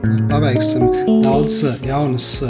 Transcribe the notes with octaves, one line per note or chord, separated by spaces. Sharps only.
A2
A2
D#4
F#4
A3
A3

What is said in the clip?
paveiksim daudz jaunas